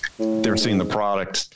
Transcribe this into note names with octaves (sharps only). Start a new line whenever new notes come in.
A2
G#2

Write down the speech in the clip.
they're seeing the product.